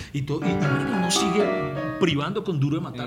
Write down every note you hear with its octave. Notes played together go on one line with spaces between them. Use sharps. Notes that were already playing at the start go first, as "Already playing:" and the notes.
D3 G3
B1 G#2 C#4 F6
C2 G#5
G3 E4 F#4 F#5 D6 D#6
F#3 A#3 D4 D5 E5
D#4 C#5 D#5